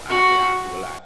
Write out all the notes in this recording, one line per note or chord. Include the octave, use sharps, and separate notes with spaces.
F#4